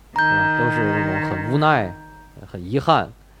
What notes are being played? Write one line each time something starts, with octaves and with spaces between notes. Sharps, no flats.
D#3 A#5 G6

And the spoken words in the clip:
对吧？都是那种很无奈、很遗憾。